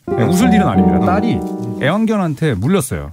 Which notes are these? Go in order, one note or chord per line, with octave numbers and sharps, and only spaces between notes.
F4 G4
E2 F#3
F#3 G3 A3 D#4 F#4 A#4